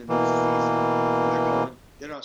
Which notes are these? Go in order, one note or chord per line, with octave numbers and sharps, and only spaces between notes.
B2 E3 A#3